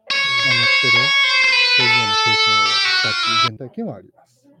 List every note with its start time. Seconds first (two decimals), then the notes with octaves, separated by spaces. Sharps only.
0.11 C#5
0.40 C#5
0.51 C5
0.64 C#5
0.97 C#5
1.24 C5
1.44 C5
1.52 B4
1.81 A4
2.66 G4
2.85 F#4
3.04 F4
3.23 E4